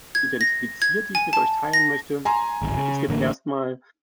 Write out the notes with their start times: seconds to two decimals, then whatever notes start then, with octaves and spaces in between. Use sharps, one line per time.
0.15 G#6
0.41 A#6
0.82 G#6
1.15 G#5
1.33 A5
1.73 A#6
2.25 G#5 A#5 C6
2.62 D1 G#1
2.77 C#3
3.09 A1 D3 A#3